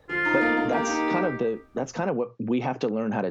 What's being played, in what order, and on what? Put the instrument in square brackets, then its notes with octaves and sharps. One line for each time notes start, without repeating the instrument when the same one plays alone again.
[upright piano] F3 [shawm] F4
[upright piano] D#4
A#3
A#3
[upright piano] A#3 [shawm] G4
[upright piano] D#4